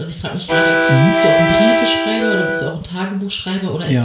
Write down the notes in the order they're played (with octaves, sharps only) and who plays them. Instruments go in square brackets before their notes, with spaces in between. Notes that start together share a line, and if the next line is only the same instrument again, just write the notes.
[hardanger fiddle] E4 G4 [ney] B4
[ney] E5
B4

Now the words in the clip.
Also ich frage mich gerade, mhm. bist du auch ein Briefeschreiber oder bist du auch ein Tagebuchschreiber oder ist ja.